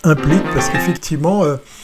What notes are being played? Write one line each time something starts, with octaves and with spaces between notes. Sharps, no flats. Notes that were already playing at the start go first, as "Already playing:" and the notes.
B2 C4 G4
F3 G3 A3 C4 D4 D#4
D#3 F3 D#6 A6
D#2 C3 A4 G5 C#6 A6
F3 C4 G#5 A6 A#6 E7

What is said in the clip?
implique parce qu'effectivement, euh,